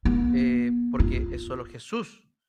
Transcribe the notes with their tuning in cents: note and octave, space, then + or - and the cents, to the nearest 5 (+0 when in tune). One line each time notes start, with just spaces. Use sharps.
B3 -45
F4 -5